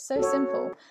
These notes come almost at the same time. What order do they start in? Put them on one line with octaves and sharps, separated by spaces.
A4 F#4 C#5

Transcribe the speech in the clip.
So simple.